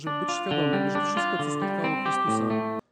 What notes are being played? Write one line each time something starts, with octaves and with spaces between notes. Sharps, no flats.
D4
F4
D3
G3
D4
F4
D3
G3
C4
G4
A2
A3